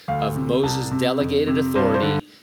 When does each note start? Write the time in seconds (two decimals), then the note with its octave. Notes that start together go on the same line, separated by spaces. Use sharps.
0.08 D2 F5
0.36 C3
0.63 C2 A5
0.91 C3
1.20 F2
1.47 C3
1.75 G2 C5
1.94 C5
2.03 D3